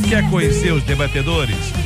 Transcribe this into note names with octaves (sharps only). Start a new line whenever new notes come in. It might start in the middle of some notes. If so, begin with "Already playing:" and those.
Already playing: G#3
D#3
G#4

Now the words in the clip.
Quer conhecer os debatedores?